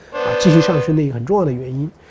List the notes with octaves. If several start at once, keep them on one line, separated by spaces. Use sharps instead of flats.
B3 D4 C5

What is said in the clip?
啊继续上升的一个很重要的原因。